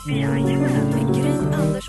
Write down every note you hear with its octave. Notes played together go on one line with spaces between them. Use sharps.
D3
A2 C#3
A#3
F#3
D4
C3
A2 C#3
A#3
F#3
D4
C2 D3
D#3 G3